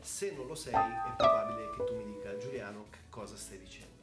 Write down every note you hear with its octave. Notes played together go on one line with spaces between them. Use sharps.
G5 A5 D#6
D5 E5 D6 D#6
B4